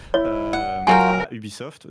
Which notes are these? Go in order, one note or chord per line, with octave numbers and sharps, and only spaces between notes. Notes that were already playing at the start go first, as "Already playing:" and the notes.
E4 C#5
F#5
F#3 F4 F#4 A#4 G5 G#5